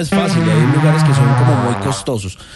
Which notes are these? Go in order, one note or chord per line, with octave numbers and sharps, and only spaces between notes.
G3
G3
E3
D#3
B2
C#3
D#3
C#3
B2
G#2
G2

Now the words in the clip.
es fácil y hay lugares que son como muy costosos.